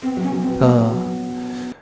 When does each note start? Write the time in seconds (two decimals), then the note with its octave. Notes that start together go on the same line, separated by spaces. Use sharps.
0.02 B3 C4
0.17 F#3
0.23 C#4
0.32 F#3
0.42 C4
0.47 B3
0.61 F#3 A#3
0.77 B3
0.91 F#3
1.06 F#3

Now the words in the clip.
啊，